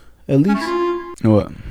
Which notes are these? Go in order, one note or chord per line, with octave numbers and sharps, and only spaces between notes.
C#4
A3
E4
F4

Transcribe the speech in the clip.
At least What?